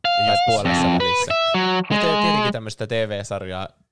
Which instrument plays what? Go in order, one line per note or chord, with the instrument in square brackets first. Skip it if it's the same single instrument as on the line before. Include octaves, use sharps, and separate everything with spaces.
[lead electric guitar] F5
F2
B4
E5
F#3
G#3